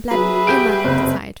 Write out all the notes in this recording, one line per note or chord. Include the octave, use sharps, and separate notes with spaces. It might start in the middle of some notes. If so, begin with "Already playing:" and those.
F#3 G#4 B4 E5
G4 G6 D7
F#1 C4